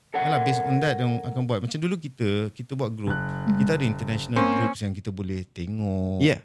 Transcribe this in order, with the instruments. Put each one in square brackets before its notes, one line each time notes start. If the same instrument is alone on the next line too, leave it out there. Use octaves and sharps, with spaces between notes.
[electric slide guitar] A4 A#4 C#5 F#5
[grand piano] F#1 F#6
[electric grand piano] A#3 C4 C5 [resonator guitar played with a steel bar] C#4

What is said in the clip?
yalah based on that yang akan buat. Macam dulu kita kita buat group, mm-hmm. kita ada international groups yang kita boleh tengok, Yeah.